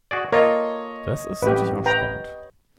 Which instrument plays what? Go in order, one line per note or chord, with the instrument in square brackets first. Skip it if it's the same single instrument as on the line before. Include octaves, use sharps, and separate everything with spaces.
[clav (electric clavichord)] F#4 G#4 D5
[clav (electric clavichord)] A#3 F4 A4 [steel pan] A#4 [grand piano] C#5 D#5
[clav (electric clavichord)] A1 [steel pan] G4 B4
[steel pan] B4 G5 A#5